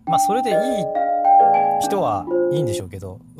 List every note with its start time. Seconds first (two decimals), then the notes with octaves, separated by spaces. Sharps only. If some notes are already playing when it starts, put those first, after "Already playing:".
0.07 D4 G5
0.51 G#4 B4 D5 D#5
0.95 D4 F5
1.25 G5
1.39 G#4 B4 D5
1.54 G#5
1.83 D4
2.27 F4 C5